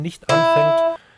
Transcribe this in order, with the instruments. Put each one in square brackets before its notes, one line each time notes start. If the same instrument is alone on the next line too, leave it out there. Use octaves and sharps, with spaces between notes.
[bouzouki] E4